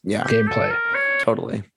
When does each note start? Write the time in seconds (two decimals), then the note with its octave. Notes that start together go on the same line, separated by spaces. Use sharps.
0.22 G4
0.47 A4
0.70 A#4
0.95 C#5